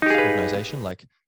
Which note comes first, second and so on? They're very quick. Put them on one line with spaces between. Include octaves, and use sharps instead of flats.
D#4 G4 G#4 F5 B4